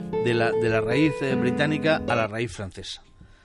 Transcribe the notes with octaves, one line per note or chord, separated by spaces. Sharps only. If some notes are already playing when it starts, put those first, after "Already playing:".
Already playing: D3 F3 G#3
A4
A4
B4
F#2 D3 G#3 B3
C#5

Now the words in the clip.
de la, de la raíz eh, británica a la raíz francesa.